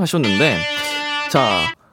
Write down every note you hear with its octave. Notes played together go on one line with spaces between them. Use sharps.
D4
D#4
E4